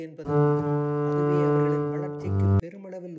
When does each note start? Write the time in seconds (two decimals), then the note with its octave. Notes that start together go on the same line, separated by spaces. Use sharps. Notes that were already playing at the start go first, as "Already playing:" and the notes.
0.27 D3
0.66 D3
2.23 G2